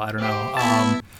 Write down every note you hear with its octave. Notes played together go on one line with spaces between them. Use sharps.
G4 C5
B3 E4 E5 A5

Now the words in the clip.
I don't know. Um,